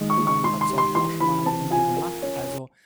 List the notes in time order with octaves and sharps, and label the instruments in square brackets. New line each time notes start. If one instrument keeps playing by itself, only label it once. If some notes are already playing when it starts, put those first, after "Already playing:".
Already playing: [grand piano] D#3 G#3
[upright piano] C#6
[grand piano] G#3
[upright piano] C#6
[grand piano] G#3 [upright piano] C6
[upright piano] C6
[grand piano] G4
[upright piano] C6
[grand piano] E3 [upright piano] C6
[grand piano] E3 [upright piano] B5
[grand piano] C4 [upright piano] A5
[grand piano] F4 [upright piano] G#5
[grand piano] A#4
C#4